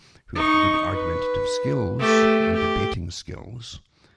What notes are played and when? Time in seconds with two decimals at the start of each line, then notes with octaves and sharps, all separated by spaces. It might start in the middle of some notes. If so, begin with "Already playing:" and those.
0.35 D#4 C#6
0.93 B4
1.99 A3 G4
2.54 G4